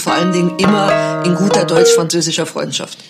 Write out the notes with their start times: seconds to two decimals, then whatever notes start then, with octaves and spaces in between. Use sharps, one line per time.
0.08 D#4 C#5 D#6
0.64 D#3 G3 G#3
0.88 C#5 D#5 E5 A#5
1.51 B4 G#5
1.76 B3 A#4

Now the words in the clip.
vor allen Dingen immer in guter der deutsch-französischer Freundschaft.